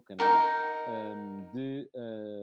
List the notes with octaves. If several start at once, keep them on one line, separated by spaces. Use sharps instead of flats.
D#4 F#4 A#4 F#5